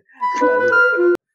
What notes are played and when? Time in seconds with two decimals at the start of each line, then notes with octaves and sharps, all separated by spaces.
0.22 B5
0.41 B4
0.60 B4
0.72 F6
0.97 F4